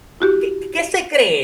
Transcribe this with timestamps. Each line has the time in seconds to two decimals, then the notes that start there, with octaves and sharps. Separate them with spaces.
0.20 E4 F#4 G4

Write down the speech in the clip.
¿Qué, qué se cree